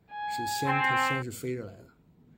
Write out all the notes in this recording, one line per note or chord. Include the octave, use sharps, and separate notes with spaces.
G#5
C4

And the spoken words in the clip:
是先它先是飞着来的，